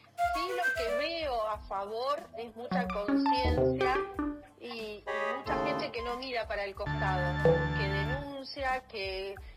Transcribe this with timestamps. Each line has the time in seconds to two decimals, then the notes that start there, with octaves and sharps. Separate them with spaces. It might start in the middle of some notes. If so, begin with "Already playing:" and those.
0.18 F5
0.34 C#6
0.48 B4
0.62 G6
0.76 E5
0.88 D5
2.71 F#3
2.90 D6
3.08 C#4
3.26 A5
3.45 D#2
3.57 C3
3.81 G4
3.95 G4
4.19 D4
5.07 G4 G#4 C#5 D#5 B5
5.46 D#2 A2 C#3 A4 C6
5.99 C6
6.86 D2 A5
7.45 E3